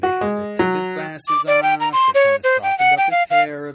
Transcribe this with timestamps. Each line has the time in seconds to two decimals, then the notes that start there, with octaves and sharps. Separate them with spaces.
0.03 F#4
0.21 G#3
0.59 F#3
1.28 D6
1.47 D5
1.63 G5
1.80 A#5
1.93 C6
2.15 C#5
2.44 C5
2.63 G5
2.79 F#5
2.98 G5
3.11 F5
3.31 F5